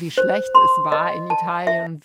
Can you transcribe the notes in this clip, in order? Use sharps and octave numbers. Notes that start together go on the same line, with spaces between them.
C5
C6
D#5
A5
E5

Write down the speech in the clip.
wie schlecht es war in Italien und